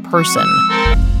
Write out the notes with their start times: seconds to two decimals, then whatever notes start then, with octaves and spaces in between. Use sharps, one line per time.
0.15 F#4
0.37 E6
0.70 C4 A4 A#4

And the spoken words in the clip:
person.